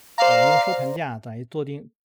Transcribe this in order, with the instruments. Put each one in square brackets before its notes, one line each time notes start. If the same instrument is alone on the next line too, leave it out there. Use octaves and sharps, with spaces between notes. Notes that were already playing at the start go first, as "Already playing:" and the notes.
[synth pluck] C5 D5 A#5 [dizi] F5